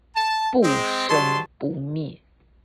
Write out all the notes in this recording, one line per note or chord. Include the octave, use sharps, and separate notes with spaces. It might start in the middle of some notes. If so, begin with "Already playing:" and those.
A5
G#3 C4
G#2 F#3 G3 A5 C6